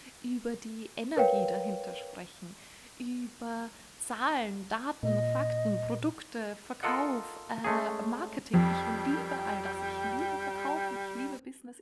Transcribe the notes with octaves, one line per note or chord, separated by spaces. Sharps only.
A#4 B4 C#5 F5 G5
A#2 D#5
F4 A4 A#4 D#5 F#5
G#3 A3 C#4 G#4
F2 F3 G3 G5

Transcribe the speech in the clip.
über die Energie dahinter sprechen, über Zahlen, Daten, Fakten, Produkte, Verkauf, äh, Marketing. Ich liebe all das. Ich liebe Verkaufen. Ich liebe Business.